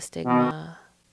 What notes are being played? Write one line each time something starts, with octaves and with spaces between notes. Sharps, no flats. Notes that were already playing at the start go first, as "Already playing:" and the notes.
B2